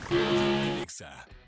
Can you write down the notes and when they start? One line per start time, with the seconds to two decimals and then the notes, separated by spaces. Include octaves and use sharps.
0.11 C#2 F4